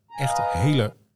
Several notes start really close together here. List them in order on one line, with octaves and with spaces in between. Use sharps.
A#5 G#5 F5 D#5 B4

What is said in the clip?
echt hele